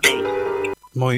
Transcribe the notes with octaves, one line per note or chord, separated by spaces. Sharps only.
G2 G4 A#4
G#4 B4
G2 G4 A#4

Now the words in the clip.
medios. Muy